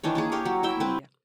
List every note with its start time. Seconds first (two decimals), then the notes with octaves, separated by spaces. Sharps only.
0.03 D#3 E3 D4 C#5
0.15 A#3 D4 G#4
0.32 G4 A#4 C#5
0.45 F#3
0.63 E4 E5 G5
0.80 C4 B4